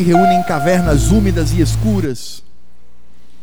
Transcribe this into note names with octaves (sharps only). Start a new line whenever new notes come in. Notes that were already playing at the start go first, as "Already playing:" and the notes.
F5
A1 A2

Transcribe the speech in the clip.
reúnem em cavernas úmidas e escuras